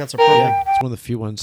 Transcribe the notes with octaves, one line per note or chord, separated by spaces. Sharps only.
A#4 G5
G5